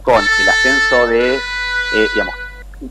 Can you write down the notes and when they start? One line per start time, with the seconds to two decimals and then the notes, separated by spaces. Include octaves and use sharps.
0.15 A4
1.20 B4